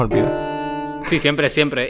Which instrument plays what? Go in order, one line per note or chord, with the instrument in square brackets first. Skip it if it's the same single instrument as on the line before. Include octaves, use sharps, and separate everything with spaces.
[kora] D3 D#3 C4 [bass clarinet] D4 [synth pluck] F4 G4 G#4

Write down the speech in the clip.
olvida. Sí, siempre, siempre.